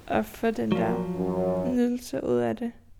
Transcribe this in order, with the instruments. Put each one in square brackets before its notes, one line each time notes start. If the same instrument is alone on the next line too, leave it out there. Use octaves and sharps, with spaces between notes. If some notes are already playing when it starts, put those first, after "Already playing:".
[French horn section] A#2 [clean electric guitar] F3 F#3
[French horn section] F#2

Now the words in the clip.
at få den der nydelse ud af det.